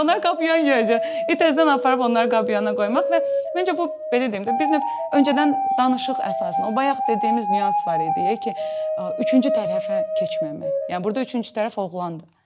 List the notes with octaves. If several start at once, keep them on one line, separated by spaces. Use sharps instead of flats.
D#5
E5
D#5
B4
B4
D#5
C#5
E5
D#5
G5
G#5
A#5
E5
G5
A#5
G#5
G5
G5
G5
E5
G5
G#5
G5
D#5
C#5
D#5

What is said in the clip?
Onlar qab yuyan yeyəcək. E təzədən aparıb onları qab yuyana qoymaq və məncə bu belə deyim də bir növ öncədən danışıq əsasında. O bayaq dediyimiz nüans var idi ki, üçüncü tərəfə keçməmək. Yəni burada üçüncü tərəf oğlandır